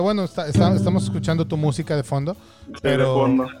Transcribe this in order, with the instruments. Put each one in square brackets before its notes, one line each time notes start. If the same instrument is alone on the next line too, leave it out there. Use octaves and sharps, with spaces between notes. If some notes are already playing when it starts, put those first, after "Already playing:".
[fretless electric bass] G#2 B2 G3